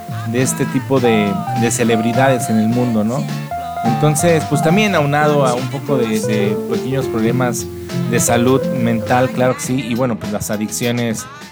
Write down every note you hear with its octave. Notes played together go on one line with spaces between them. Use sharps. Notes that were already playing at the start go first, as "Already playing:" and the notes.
Already playing: F5
A2
E3 A3
A2
G5
E3 A3 F5
B2 G5
A3
F5
B2 F5
A3
E2
D3 A3
E2 F5
F5
D3 A3 G5
G2 F5
D3 F3 A3 F5
G5
F5
G2 F5
D3 F3 A3 A4
B2
A3 A4
B2 B4
G4
A4
A3
G4
F2 G4
F4
E4
C3 F3 F4
F2
C3 F3
G2 C5
B4
F3 A3 C5
G2
F3 A3